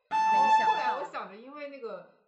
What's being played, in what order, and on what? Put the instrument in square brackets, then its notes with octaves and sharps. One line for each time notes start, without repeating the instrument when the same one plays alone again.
[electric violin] A5